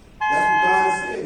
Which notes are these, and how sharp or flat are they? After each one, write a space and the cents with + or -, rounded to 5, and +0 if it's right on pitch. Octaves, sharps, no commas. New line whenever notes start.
G#5 +45 C6 +0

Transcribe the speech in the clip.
that's what God has said.